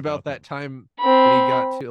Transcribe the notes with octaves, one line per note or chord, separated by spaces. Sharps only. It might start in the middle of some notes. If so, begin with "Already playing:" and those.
C4 B5